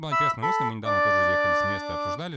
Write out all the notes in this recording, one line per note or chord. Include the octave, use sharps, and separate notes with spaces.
E5 B5 E6
A4 B5
D4 D5 D6